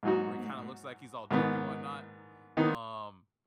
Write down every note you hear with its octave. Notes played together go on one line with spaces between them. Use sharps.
G#2 F#3 D#4 F#4
G#2 D#3 B3
D#3 B3 D#4